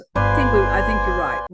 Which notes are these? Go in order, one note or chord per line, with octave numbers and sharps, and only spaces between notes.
G1 B4 C5 D5 F5 G#5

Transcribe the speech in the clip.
I think we I think you're right.